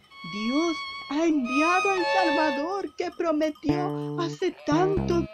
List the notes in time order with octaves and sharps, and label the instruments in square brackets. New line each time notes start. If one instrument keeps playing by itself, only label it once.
[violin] C#6
D#6
C#5 A5
[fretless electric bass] D3
D#3
C2